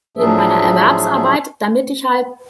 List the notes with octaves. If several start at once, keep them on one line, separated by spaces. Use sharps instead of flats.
A2 F3 F#3 D4 G#4 E5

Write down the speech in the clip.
in meiner Erwerbsarbeit, damit ich halt